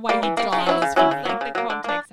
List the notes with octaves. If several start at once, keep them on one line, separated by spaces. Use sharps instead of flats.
G3 A#3
E3
G3 A#3
C#3
F#3 C#4 E4
C#3
F#3 C#4 E4
C#3
F#3 A#3
C#3
F#3 A#3
D3
A#3 D4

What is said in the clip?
way you die depends. is funny. It's like the context,